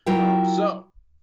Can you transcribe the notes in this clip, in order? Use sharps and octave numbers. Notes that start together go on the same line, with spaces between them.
F#3 E4 F4 A#4 G5